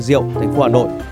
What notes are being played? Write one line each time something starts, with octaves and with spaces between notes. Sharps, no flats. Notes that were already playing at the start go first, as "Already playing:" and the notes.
B2 F4 A4
E4 G#4
D4
D5 F5
F4
E5 G#5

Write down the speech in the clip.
Diệu, thành phố Hà Nội.